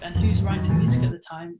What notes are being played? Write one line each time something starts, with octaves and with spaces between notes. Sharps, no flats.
F#2 F3
F2 G#2
D#3 F#3
A#2 E3 G3 A3
F1 B2 B3